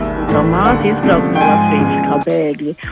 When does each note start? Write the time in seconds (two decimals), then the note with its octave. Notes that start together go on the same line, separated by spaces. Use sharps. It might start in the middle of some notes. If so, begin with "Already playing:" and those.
Already playing: E1 D#2 D#3 G3 E5
0.28 A2 E3 A3 D4
0.65 D#2 D3 G3 A#3 D4 F#5
1.03 C#2 C3 F3 A3 D4
1.35 G5
1.40 G#2 F3 G#3 G#5
1.77 E1 E2 C#3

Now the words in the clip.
un savu māti izbrauca no Latvijas kā bēgļi.